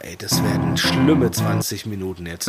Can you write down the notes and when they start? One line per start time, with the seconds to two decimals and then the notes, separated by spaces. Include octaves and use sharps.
0.31 F2 C3 E3
0.84 F2 E3 C4
1.37 A2 E3